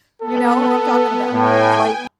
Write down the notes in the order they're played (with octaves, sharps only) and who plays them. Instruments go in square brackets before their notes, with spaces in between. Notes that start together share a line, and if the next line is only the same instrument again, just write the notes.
[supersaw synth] B3 [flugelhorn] A4
[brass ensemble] A2 [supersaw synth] G5 G#5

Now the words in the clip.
You know who I'm talking about? Flight